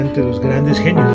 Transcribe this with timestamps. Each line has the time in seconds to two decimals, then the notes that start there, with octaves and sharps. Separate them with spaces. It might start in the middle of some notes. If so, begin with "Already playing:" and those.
Already playing: D4
0.18 B3
0.44 A3
0.70 G#3
0.96 B2 F#3 G#3 B3